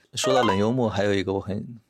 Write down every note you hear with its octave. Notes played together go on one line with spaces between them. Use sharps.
D#5
D5
F#5
C6
B5